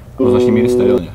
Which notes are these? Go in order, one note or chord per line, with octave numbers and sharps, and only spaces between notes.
C3
B2
B2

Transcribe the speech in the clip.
do značné míry sterilně.